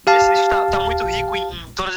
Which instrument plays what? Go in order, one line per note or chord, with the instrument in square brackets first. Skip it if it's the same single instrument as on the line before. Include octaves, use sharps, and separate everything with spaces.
[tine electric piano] G4 F5 A5